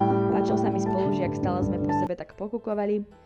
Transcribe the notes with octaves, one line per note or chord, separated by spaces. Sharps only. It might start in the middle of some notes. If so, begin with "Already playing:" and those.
Already playing: A2 G3 G5
G3
A2
A2
G3
A3 A5
D3
G2
G2
G2
D3
A5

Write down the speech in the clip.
Páčil sa mi spolužiak, stále sme po sebe tak pokukovali,